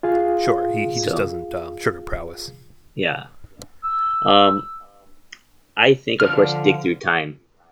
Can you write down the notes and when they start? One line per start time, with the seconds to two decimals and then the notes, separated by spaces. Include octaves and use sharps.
0.03 F4 G#4 F5
3.84 E6
6.20 D3 F3 D4 F6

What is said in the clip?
Sure, he he So- just doesn't um, sugar prowess. Yeah. Um, I think, of course, dig through time